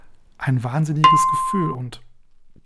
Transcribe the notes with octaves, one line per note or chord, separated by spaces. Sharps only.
C6